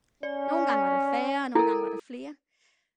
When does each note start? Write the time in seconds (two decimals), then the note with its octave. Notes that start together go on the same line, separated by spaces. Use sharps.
0.23 C#4 D5
1.55 E4 A4 A#4